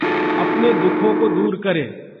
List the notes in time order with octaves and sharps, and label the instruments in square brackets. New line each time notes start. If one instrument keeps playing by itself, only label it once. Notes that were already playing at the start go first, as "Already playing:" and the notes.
[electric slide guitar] D#4 F4 F#4 G#4 A4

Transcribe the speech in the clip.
अपने दुखों को दूर करे